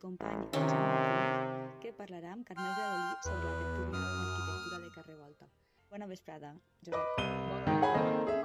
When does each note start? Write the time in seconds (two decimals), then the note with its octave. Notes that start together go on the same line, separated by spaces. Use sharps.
0.19 A1
0.53 C3 D#3 C#4
2.57 G5 C6 F6
3.25 E2 B4
3.93 F#2 D#6 F6
6.92 B4 D#5 D6
7.18 C2 D#7 G7
7.67 G#2 D#3 D#4 G5
7.81 G#4 C#5 F#5 G#5 B5
7.94 D#3 A#3 C4 A4 D#5
8.27 G#4 E5